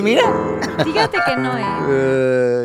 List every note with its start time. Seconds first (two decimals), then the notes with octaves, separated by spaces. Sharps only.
0.23 E2 G#2 A4 C5 B5
1.14 F5 D6 F6 G6 A6 C#7
1.37 C3
1.63 E2 B5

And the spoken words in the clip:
mira. Fíjate que no, ¿eh?